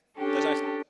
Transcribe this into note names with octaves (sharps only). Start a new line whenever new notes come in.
C#4 D4 G4 A4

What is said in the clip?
das ist eigentlich